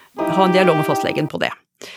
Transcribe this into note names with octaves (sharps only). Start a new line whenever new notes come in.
D#4 E4 G4 D#6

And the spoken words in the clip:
Ha en dialog med fastlegen på det.